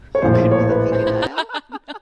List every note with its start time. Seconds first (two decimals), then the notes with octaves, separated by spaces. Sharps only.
0.15 C#5
0.22 A#1 A2 F3 C5
0.51 C#5
0.61 C5
0.69 B4
0.92 C5